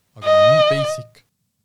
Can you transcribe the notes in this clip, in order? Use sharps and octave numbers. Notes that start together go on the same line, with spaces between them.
D#5